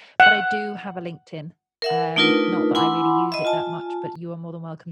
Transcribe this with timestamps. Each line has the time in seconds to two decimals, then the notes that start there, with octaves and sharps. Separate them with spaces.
0.20 F#5
1.82 A#4 E5 F#5
2.16 A3 D4 D#4 F4 A#4 B4
2.75 E4 F#5 G#5 B5 C6 D6
3.32 D#5 E5
3.45 F4 G#5 A5